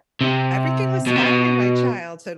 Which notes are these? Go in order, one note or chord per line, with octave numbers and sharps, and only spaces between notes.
C3
B2
C3
B2